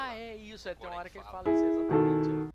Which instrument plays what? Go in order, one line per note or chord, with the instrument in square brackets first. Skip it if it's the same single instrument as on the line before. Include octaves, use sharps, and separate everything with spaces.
[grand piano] E4 G#4
[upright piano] B2 D#3 A4